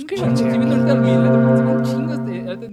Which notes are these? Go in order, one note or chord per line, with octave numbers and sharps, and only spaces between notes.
C3 A#3